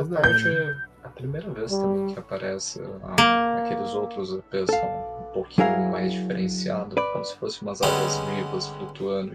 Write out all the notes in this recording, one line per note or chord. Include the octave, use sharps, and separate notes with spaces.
G6
G3
A#3
A4 F5
F#3 E4 G#4 A#4 F5
B4 D5
D3 G3 G#3 B3 C#4 D#4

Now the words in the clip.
a parte, a primeira vez também que aparece ah, aqueles outros EPs com um pouquinho mais diferenciado, como se fossem umas águas vivas flutuando